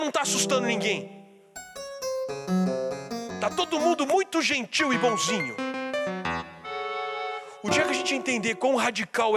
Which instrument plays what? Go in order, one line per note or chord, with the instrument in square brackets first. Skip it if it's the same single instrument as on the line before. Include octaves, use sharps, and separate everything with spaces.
[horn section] E3 G3
[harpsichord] F#5
C#5
C5
C#3
F#3
C3
C#3
A#3
F#2
D#4
B3
[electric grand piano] C#6
E3
C#6
B4
C7
C4
C4
D5
F#3
E2
[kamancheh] G#4 C#5 [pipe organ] A4 F#5
[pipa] D4 F5 [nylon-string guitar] F4 F#4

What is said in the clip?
não está assustando ninguém. Está todo mundo muito gentil e bonzinho. O dia que a gente entender quão radical